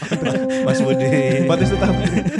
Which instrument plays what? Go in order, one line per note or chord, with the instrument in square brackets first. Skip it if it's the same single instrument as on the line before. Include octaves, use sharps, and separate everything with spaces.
[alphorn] C4
[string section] B1 G#2 G5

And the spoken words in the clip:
Mas Budi. Batistuta.